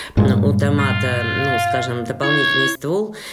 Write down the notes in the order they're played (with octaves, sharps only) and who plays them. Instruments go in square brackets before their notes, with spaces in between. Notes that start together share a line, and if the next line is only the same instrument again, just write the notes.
[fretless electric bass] G2 A#2 G#3 [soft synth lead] G3
[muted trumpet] F4
[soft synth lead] F5
[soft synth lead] E4 [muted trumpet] C#5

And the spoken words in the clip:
у томата, ну, скажем, дополнительный ствол,